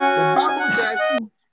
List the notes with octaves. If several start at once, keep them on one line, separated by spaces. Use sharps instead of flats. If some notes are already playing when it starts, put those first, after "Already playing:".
Already playing: C#4 F#4 G#5
G#5
F#5
F#5
D#5